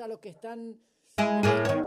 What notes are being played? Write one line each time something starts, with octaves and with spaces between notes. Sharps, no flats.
G#3 E4 G#4
A2 A#3 G#4
D#3 C#5